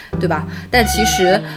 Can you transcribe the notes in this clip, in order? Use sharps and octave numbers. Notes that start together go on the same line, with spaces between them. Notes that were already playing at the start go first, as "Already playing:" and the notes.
F#2 E3 G3
C#2 F#5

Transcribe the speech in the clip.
对吧？但其实，